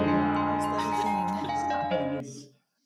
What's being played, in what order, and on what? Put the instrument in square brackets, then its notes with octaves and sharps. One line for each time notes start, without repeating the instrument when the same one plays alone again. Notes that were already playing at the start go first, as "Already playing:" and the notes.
Already playing: [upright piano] F2 D3 G#3
[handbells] G#5 C6
G#5 C6
C6
A#5
G#5
G5 A#5
F5 G#5
D5 F5
F5
C5 D#5